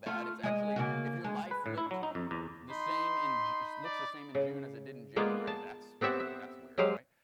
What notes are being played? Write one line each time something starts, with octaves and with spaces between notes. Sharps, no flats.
A3 F4
G#3 D#5
C#3 A#3 F#4
G#3
B4
A2
E4
F#3
D#4
F2
E2
D#4 B5 C6
D5
C#3
G#3 A#3 B3 F4 D5
A5
B3 C4 G4 E5 F#5
E5
F#3 G#3 G4 C5 F5